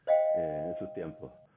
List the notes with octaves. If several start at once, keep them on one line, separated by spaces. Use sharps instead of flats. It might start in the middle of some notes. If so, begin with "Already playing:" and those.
C5 D#5 F5 G5